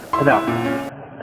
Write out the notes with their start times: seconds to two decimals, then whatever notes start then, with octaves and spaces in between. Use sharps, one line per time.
0.13 E4 C6
0.30 E4
0.47 A#2
0.64 C#4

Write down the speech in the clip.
نعم.